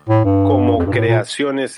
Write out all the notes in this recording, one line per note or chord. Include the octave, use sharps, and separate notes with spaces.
A2
G2
F2
G2
A#2
A2
A#2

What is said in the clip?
como creaciones